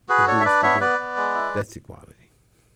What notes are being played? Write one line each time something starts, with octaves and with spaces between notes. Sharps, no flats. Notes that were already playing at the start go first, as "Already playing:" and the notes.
F#4 G#4 B4
D4 A4 C#5
E5
D4 B4 D5
B3 C#5 E5
B3 B4 D5
B3
G#3
E4